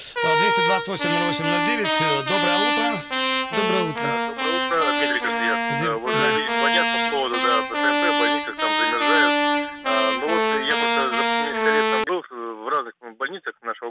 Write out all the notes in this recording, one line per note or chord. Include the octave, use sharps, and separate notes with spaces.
A#4
D4
D4
D#4
D4
C4
A3
A#3
C4
D4
A#3
A3
A#3
C4
D4
D#4
D4
C4
A3
A#3
A#3
A3